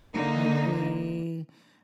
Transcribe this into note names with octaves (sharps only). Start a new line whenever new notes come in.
D3 A#3 D#4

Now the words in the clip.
אז אה,